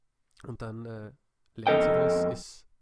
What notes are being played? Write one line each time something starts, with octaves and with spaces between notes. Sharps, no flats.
F2 A4 A#4 D#5 G5